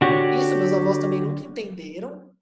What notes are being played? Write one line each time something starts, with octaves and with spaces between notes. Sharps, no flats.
D3 F#4 G4 C#5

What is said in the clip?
Isso meus avós também nunca entenderam.